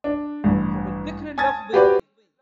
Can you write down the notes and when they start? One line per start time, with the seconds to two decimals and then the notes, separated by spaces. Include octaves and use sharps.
0.04 D4
0.44 A1 G2
1.38 G#5 A5 D#6 G#6 A6
1.73 F#4 G4 B4 C5 D5